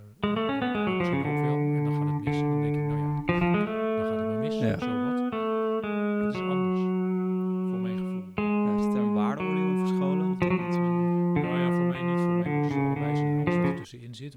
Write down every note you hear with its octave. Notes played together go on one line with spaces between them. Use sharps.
G#3
A3
C#4
B3
G#3
F#3
F3
C#3
D3
D3
F3
F3
G#3
A3
B3
A3
G#3
F#3
G#3
F#3
F3
F#3
F3
D3
F3
F3
D3
C#3
D3
F3
C#3